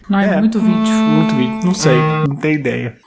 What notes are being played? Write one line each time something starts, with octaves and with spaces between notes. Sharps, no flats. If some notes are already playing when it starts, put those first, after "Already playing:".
A3
D#3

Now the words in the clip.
Não, é, muito vídeo. Muito vídeo. Não sei. Não tenho ideia.